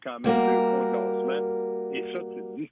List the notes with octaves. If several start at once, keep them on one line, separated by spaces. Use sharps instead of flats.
G3 A#3 F#4 A#4